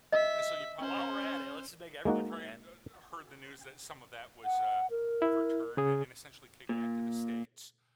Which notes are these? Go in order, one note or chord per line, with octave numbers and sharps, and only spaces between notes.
D#5 E5 B6
C#4 C5
G#3 A#3 D#4 F#4
F#5
A#4
E4
C#3 G#4
A#2